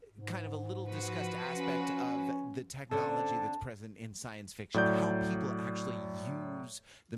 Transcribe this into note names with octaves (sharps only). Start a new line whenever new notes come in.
G#2
F3 F#4 B4
C#4
D3 C4 C#4 A4 A5
A2 F#3 D5 G6